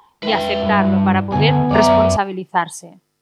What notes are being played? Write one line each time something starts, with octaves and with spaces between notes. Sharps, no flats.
E4 B4 G5
G2
D2 G#2 B3 G#5
F#2 D5 E5 A#5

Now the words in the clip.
y aceptarlo para poder responsabilizarse.